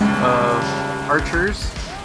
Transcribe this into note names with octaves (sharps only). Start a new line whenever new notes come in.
C#2 C#3 G3 G#3 A5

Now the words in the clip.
of archers,